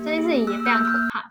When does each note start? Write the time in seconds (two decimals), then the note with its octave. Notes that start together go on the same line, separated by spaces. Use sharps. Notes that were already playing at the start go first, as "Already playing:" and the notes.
Already playing: A#3 G4
0.18 G#4
0.47 A#3 E6 F#6
0.65 F6 G6
0.75 A#3
0.85 F6 G6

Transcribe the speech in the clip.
这件事情也非常可怕。